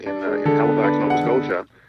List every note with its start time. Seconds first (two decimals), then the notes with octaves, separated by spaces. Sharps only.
0.06 D4
0.27 G#3
0.45 D3 A4
0.64 B3
0.84 D4 B4
1.04 G#3
1.10 F#5
1.23 D3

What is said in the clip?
in, uh, in Halifax, Nova Scotia,